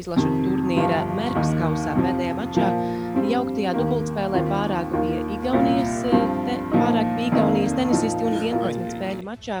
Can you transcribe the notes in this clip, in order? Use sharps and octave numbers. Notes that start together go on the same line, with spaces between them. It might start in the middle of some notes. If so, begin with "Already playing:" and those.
F2 C3 D#3
G1 G2 F3
D#2 D#3 A#3 D#4
F2 C3 F3
A#2 F3 A#3
G2 G3 C4
D#2 D#3 A#3
D#2 D#3 C4 F4
D#2 D#3 A#3 F4
C2 A#2 A#3 F4
G2 F3 C4 F4
A#2 F3 A#3 D#4
F1 F2 D#3 A#3 D#4
A#2 F3 D#4
A#2 A#3 F4